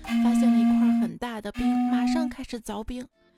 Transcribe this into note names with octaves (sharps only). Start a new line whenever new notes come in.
A#3
B3